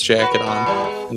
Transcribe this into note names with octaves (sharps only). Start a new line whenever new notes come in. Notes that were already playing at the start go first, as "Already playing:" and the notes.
F#4 B4
A#4
B2
A2 G3
G#3